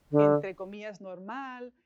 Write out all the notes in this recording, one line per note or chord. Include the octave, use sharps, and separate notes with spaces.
D3